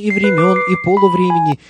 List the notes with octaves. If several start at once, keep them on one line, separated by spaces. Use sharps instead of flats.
C7
B4
D6
C7
B5
G#5